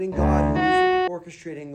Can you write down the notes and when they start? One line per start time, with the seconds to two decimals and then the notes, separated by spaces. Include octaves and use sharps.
0.14 D2
0.60 F#4